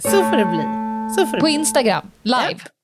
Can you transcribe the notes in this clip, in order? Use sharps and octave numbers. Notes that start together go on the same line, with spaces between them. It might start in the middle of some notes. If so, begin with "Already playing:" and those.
A3 C#5